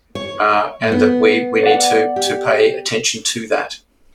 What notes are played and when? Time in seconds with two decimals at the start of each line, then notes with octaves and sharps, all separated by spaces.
0.15 C#5
0.92 B3
1.63 D5 F#5
2.16 G4